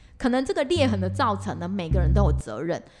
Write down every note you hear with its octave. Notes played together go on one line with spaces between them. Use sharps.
G2
C2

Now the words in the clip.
可能这个裂痕的造成呢，每个人都有责任。